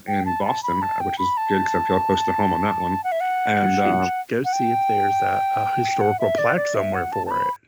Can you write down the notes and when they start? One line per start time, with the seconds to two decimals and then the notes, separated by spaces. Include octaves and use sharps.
0.08 G5
0.26 A5
0.44 A5
0.63 B5
0.82 A5
1.00 G5
1.18 B5
1.37 A5
3.04 F#5
3.12 E5
3.20 F#5
4.45 F#5
4.53 G5
6.01 F#5
6.19 E5
6.38 D5
6.57 D5
6.75 E5
6.93 F#5
7.12 A5
7.27 A5
7.31 B5